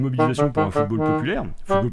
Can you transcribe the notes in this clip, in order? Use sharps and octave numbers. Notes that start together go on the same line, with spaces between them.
D#3
D3
D#3
D3
D#3
G3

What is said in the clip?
mobilisation pour un football populaire. Football